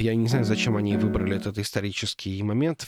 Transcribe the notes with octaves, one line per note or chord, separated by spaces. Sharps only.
F#3 A3 D#4 F#4
F#3 A3 D#4 F#4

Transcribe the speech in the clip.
Я не знаю, зачем они выбрали этот исторический момент.